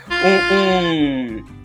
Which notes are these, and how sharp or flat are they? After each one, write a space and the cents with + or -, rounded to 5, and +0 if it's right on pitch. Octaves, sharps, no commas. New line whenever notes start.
F4 +0